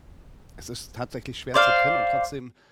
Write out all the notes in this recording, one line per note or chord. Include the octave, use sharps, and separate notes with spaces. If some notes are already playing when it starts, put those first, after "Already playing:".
C5 D5 F5